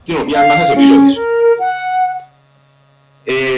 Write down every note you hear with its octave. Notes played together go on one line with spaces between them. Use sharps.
F5
C#4
A#4
F#5